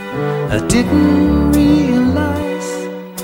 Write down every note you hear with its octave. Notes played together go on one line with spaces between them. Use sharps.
D3
E2
F2
D2
D#2
F2